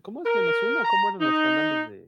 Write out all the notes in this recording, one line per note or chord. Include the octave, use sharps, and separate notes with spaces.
A#4
A#5
D#4